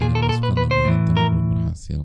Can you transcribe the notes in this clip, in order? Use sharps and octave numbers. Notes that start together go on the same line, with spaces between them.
A#2 G#4
A4
A#4
A4
B4
B4
C5
A2 E3
A#4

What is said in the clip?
dengan memasukkan lamaran tapi belum berhasil.